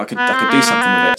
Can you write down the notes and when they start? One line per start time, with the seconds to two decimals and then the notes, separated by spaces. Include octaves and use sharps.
0.17 B3
0.34 C4
0.50 A#3
0.66 A#3
0.82 B3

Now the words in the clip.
I could I could do something with it.